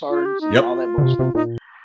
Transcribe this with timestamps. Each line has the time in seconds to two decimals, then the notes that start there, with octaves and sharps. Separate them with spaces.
0.10 F4
0.25 G4
0.41 D#4
0.56 F4
0.98 D3
1.03 C3
1.19 C3
1.35 A#2 D#4